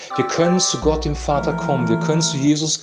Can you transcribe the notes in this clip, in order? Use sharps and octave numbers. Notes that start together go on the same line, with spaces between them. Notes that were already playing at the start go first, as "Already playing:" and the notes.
C4 G4 D5 D6 E6
A#1 F#4
E3 F3 A3 A#4
A#3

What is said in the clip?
Wir können zu Gott, dem Vater, kommen. Wir können zu Jesus